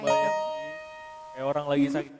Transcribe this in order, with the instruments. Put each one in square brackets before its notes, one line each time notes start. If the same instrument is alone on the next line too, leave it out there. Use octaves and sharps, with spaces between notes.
[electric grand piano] D#5 A#5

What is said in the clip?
kebayang sih kayak orang lagi sakit